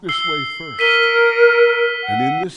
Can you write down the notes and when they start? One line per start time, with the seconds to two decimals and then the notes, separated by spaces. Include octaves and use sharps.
0.09 E6 C7 G7
0.79 A#4 B6 D#7 G7
2.03 F#5